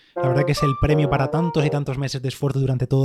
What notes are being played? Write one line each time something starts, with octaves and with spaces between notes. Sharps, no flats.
F3
D6
F#2
D3
A#4
D#2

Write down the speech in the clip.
La verdad que es el premio para tantos y tantos meses de esfuerzo durante todo